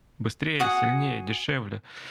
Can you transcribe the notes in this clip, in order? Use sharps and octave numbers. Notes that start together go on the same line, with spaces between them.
F#4 G#4 F#5